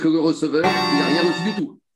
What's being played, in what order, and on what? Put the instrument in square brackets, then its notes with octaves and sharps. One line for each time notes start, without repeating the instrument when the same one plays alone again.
[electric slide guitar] F3 G3 D4 [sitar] F#4 [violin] A5 A#5